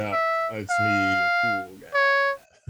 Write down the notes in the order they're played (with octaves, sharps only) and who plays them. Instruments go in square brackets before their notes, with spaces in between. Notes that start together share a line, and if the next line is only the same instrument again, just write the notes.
[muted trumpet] E5
F5
C#5